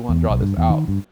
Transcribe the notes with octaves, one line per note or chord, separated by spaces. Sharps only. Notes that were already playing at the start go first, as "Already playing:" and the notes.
E2
B1
G2
E2
D#3
G2